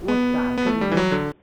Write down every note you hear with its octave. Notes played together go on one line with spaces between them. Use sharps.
B3
B3
A3
G3
E3
F#3
D3